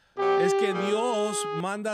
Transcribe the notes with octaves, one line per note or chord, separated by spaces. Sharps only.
B2 F#3 G4
A#2 G3 G#4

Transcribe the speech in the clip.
es que Dios manda